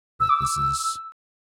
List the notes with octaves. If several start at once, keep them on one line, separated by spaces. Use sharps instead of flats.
E6
D6
E6